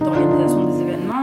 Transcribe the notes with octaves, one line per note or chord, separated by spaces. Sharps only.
D3 D#4
D3 D4 F4
D3 D#4
B3